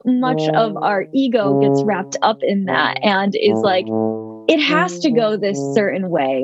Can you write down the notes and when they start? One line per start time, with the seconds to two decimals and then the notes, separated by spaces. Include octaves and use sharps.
0.22 D#3
1.44 C#3
2.66 C3
3.47 A2
3.87 A2
4.68 F3
5.09 D#3
5.50 C#3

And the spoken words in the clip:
much of our ego gets wrapped up in that and is like it has to go this certain way